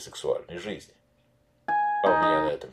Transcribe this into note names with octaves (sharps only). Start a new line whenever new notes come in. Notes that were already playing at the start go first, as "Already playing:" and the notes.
G#5
D#4
D#5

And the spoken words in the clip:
сексуальной жизни. А у меня на этом